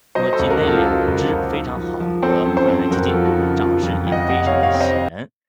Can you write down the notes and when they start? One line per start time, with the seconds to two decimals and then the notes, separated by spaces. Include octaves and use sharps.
0.15 F#3 C5 D#5
0.33 A4 C5
0.39 C#2
0.50 F#4 A#4
0.61 C#2
0.67 F4 A4
0.85 F#3 F4 A4
1.08 C#2
1.19 F#4 A#4
1.31 C#2
1.53 D#4
1.76 F3
2.00 F3
2.22 C4 A4 C5
2.45 F#2
2.57 A4 C5
2.69 C4
2.91 F2 F#4 A#4
3.08 F4 A4
3.14 F3
3.26 D#4 F#4
3.37 C#3
3.43 F4
3.60 F3 F4
3.77 F4
3.83 F2
4.07 F2
4.12 D#5 F#5
4.29 C3 D#5 F#5
4.47 C#5 F5
4.52 C4
4.63 C#5 F5
4.74 C4
4.81 C5 D#5